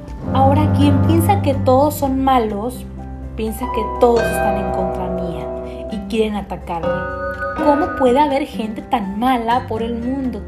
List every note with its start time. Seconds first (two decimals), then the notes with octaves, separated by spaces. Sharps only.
0.19 G1 F2
3.63 B2 B5
4.16 F1 D#5 E5 G5
6.83 F#2 F#3 C5 C#5 D#6 F#6
7.56 B3 D#4 E5